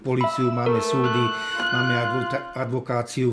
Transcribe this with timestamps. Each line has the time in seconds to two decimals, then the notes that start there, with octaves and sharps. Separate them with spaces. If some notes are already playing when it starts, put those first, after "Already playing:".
0.21 E5 B5 E6
0.66 A3 A#4
1.04 F#6
1.56 F4